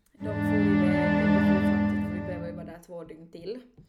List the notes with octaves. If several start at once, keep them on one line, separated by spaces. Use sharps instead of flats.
E2 G#2 G#3 D4